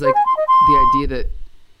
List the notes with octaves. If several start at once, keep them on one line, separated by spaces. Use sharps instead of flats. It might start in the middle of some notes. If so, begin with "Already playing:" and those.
C5
G#5
C6
D#5
C6